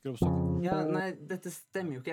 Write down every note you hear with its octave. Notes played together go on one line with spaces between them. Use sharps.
F2 C#3 F3
D#3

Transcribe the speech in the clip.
Grovstokk? Ja, nei, Dette stemmer jo ikke.